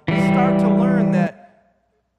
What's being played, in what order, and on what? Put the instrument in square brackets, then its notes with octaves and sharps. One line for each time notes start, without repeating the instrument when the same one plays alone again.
[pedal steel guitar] E3 G3